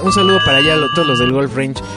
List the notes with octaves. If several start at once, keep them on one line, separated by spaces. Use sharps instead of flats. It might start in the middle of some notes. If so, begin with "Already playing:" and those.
D6
F#7
G#6
F#7
F7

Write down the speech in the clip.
Un saludo para allá a todos los del Golf Range,